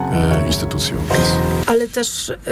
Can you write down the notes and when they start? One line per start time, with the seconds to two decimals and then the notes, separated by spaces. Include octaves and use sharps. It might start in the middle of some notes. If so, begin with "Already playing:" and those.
Already playing: F#1 F#2 C#3 F#3 C4 F#5 G#5 A5
0.12 D#5 F#5
0.31 G#1 F#2 C#3 G#3 C#5 E5
1.10 E1 E2 C#3 F#3 C5 D#5